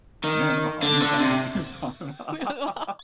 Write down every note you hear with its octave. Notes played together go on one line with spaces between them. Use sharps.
D#3
D3
D3
C3